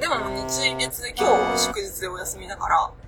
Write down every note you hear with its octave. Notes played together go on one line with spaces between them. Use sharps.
C3
F#2 A#3 B3 F#5